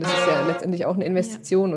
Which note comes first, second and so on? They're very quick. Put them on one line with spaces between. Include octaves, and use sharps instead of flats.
F3 C#4 A#3